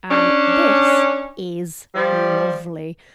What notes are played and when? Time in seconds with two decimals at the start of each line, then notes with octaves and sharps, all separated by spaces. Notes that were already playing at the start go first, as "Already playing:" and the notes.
0.10 C#4 D4
1.95 F3 G3